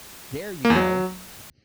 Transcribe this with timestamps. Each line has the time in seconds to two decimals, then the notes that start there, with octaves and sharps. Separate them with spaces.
0.65 A#3
0.70 E2
0.75 F#3